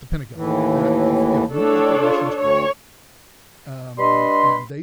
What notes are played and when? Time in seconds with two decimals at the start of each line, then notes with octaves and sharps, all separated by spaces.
0.35 D#2 A2 E3
1.53 A2 D4 A4 C#5
2.02 F4
2.37 D2 C#5
3.98 G2 G3 D4 D#5 B5 C6